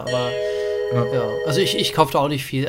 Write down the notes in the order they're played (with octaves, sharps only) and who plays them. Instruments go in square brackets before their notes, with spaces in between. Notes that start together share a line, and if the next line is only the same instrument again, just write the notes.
[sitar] G#3 [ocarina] B4 [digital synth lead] D#5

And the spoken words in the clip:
Aber Ja. ja, also ich, ich kaufe da auch nicht viel.